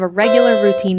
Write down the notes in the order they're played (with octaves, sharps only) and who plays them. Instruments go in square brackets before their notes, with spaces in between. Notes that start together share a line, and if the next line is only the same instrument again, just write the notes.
[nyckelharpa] C5 E5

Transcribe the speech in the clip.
a regular routine